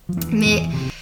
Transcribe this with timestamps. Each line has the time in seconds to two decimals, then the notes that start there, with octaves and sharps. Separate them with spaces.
0.09 F3
0.17 E2 E3
0.45 E2
0.73 C3